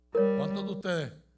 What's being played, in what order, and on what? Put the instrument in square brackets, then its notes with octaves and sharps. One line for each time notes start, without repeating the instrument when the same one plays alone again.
[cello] G3 [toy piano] A#4 C#5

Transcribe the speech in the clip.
¿Cuántos de ustedes